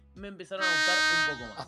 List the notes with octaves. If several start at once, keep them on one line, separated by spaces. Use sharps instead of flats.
D#4